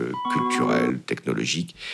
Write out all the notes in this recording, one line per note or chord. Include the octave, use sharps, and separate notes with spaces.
B5
B3 C#6
F#4
B3
A4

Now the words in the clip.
culturelle, technologique,